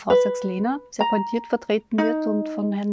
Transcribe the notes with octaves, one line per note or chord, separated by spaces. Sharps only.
B4
A#5
D#4